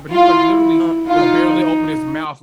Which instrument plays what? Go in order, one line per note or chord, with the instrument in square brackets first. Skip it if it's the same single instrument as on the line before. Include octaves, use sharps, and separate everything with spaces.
[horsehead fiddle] E4 [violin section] F4
[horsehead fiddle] D#4 [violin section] F4